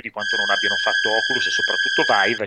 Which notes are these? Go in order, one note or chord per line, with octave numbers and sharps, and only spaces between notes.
G6 G#6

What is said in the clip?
di quanto non abbiano fatto Oculus e soprattutto Vive